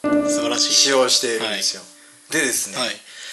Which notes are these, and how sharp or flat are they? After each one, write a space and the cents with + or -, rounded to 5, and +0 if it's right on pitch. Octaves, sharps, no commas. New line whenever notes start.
D4 +0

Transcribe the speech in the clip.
素晴らしい。使用しているんですよ、でですね、はい